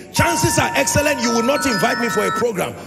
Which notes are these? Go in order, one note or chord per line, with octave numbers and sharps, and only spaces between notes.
A#5
A6
B5
E6
F#6
A6
A#6
E6
E6